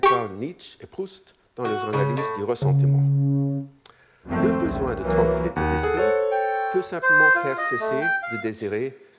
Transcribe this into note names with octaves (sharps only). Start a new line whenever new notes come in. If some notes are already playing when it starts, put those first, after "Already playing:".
G4 C#6
F#4
C#3
A2
C#3
G#1 F2 A3 C4
A#1 D#2 A2
C2 E3 F#3 A#3
D#2 F#5
G#4 A4
A4 C5 C#5
G5
C5
F4
D#5
A3
G5
F5